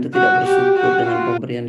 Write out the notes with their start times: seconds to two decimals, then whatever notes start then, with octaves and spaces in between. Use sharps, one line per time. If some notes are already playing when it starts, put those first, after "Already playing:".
0.14 F#4
0.45 G4
0.77 F#4
1.07 F4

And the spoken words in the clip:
itu tidak bersyukur dengan pemberian